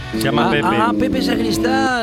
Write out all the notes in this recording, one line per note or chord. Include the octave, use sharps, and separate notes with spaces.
A2
A#2
A2
A2
G#2
F#2
A2
A2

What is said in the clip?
Se llama ah, Pepe. Ah, Pepe Sacristán.